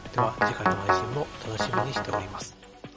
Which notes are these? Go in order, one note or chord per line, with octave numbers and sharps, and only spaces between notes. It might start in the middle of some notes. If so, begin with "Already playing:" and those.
B2
G#2 G#3
F#2 F#3
F#2 F#3
G#2 G#3
F#3
G#2 G#3
G#2 G#3
G#2 G#3